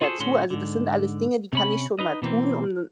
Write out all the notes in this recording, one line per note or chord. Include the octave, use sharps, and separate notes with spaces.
F4 F#4 G#4 A4 B4 C5
A2 D3 C#4 F#4 C6
G#2 D3
C3 C#4 B5
D#4 B4 D#5
B2 E3 A#3 C4